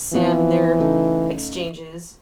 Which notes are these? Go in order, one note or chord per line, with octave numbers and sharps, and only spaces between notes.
E3 F3 B3 C4
C#3 A3 D#4